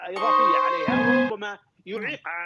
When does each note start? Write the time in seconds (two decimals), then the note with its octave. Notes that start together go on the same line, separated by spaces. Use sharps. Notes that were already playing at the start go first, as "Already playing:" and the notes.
0.16 D#4 C5 C6 C#6
0.88 B3 G#5